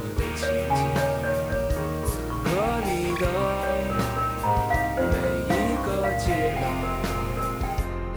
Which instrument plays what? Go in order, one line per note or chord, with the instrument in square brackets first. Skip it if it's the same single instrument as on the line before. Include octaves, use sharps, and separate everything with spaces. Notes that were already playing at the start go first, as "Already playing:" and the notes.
[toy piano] G#4
C#5
[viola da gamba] C#3 [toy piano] G#5
[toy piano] C#5
[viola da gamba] D#3 [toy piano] C#5
[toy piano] C#5
[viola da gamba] D#3 [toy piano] G#4
[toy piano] G#4
[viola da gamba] C#3 [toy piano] C#6
[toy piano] G5
G5
C#6
[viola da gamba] C3 [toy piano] C#6
[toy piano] C#5
[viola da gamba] A#2 [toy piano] A#4
[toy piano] A#4
[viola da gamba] G#2 [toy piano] A#5
[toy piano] F5
[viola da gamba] F2 [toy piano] C5
[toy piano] C5
[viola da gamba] G2 [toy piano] F5
[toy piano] C#6
[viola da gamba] A#2 [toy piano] F5
[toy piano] F5
[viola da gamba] C3 [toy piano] G5
[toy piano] A#4
[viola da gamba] A#2 [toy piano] A#4
[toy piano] A#4
G5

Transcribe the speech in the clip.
的情景，此刻你的每一个街道，